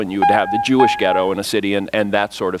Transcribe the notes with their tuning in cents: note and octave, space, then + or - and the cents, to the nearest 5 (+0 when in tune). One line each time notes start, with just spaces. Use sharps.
G#5 -45
G#5 +0